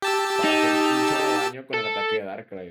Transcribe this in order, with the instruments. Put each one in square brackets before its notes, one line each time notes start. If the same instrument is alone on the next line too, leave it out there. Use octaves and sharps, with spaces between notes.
[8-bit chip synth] G4 A5 E6
[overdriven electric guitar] D#4
A4